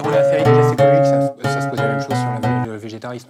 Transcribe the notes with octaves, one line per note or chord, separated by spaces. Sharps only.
D3
C#3
C#3
B2 D3
C#3
C#3
C#3
B2
B2